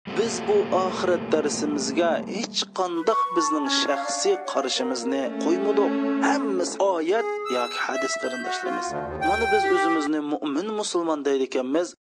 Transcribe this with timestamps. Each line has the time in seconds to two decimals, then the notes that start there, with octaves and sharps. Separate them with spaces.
0.07 G3 A3 A#3 C4 F4 F#4
2.95 B4
3.08 C#6
3.37 A5
3.62 C#4
3.88 F5
4.03 D4
4.23 F#5
4.44 C#5
4.59 F5
4.76 A#4
5.22 A3 C#4
7.14 G#4
7.45 E6
7.93 E5
8.23 G6
8.43 F#4
8.64 F4
8.86 D2
9.05 D#2
9.22 G5
9.63 G4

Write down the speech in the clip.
Biz bu oxirat darsimizga hech qandoq bizning shaxsiy qarashimizni qo'ymadik. Hammasi oyat yoki hadis qarindoshlarimiz. Mana biz o'zimizni mo'min musulmon deydi ekanmiz